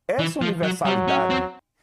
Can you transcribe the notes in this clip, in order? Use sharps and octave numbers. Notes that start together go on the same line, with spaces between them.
E3
F3
F#3
F#3 G3
C#4
C4